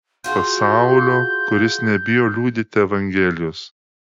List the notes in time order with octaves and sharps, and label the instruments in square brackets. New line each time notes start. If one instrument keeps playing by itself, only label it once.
[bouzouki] F4 F#4 G#4 [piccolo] G6